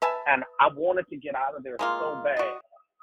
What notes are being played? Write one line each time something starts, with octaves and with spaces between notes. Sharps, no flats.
B4 E5 G#5 A5
G#3 A#3 F4
F#4 D#5